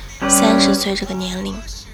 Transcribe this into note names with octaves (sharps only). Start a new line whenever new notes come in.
G3 C#4 G4 B4